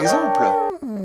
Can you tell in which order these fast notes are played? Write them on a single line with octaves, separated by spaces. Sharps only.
A#4 G5 C#5 D4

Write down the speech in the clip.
exemple.